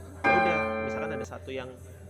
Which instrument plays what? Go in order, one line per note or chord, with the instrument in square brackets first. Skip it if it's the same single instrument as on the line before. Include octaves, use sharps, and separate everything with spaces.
[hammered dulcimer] A2 G5 C6